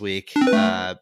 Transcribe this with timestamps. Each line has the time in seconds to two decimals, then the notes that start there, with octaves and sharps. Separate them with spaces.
0.36 D4
0.41 C4
0.47 B4
0.53 A3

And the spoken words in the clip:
week. Uh,